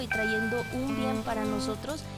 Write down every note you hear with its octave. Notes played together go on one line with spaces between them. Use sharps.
G5
A3
C4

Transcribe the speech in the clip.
y trayendo un bien para nosotros